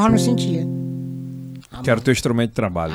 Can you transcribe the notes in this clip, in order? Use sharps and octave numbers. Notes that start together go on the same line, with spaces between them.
C3 F3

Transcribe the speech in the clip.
já não sentia. A Que era o teu instrumento de trabalho.